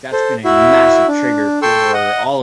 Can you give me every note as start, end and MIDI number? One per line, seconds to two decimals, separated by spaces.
0.12 0.34 69
0.12 0.34 72
0.44 1.06 64
0.44 1.06 66
0.44 1.06 76
1.08 1.59 62
1.62 1.92 69
1.62 1.92 79
1.62 1.92 84
1.62 1.92 85
1.62 1.92 88
1.93 2.23 75
1.93 2.23 78